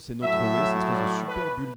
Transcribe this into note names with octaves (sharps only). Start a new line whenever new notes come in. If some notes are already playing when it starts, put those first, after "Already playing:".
A2 F#3 E5
D5
B4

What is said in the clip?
c'est notre, vous voyez, c'est une espèce de super bulle